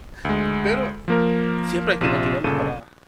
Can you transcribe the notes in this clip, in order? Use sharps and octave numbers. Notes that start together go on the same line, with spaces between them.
D2 G#3
F3 A#3 A#4
A#1 C3 F4 D#7 E7
G1 A#2 C#3 A4 D#7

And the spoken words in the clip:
Pero siempre hay que motivarlos para,